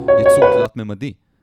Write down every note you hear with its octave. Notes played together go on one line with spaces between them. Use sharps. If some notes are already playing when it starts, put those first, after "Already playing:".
Already playing: C#2 B2
C#5
C#5
B4